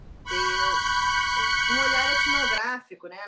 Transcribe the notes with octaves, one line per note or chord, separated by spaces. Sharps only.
B5 C#6 F#6 G6 C#7